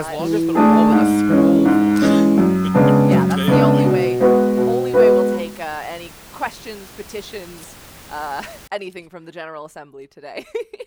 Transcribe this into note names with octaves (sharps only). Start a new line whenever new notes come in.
E3
A3 D4 G#4
G#2
E3 G#3 C#4
G#2
E3 G#3 C#4
F#2
C#3 G#3 B3 D4
F#2
C#3 G#3 B3 D4
B2
G#3 B3 F#4 B4
B2
G#3 B3 F#4 B4